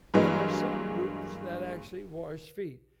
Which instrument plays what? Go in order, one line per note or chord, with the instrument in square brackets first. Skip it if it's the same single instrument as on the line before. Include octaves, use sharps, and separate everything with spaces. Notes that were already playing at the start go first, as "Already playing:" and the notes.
[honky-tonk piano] G2 E3 F#3 G#3 A#3